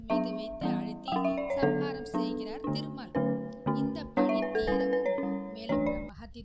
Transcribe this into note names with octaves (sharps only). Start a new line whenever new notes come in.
F#3 B3 D4 E5
E3 G3 B3
G5
F#3 C#4 F#5
E5
D5
C#5
D3 F#3 B3 D4 A4
F#3 B3 D4
D3 A3 D4
D3 F#3 A3 C#4 B4
D3 A3 C#4
G3 B3 D4 C#5
E5
B4
A4
G3 C#4 B4
B4
B4
C#5
G3 C#4
E3 A3 D4 C#5
D5